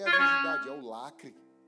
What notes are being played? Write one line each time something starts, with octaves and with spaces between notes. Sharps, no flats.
F4
C#5
C#4